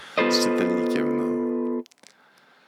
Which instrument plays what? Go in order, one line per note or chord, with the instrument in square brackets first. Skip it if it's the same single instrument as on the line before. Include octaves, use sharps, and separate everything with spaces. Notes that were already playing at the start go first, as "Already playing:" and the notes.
[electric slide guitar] B3 F4 A4 B4 C5 D#5